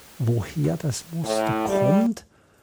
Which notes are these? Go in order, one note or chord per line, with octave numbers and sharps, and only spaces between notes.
A2
G3